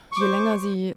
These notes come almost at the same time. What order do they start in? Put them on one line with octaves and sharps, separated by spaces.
C#6 D6 C5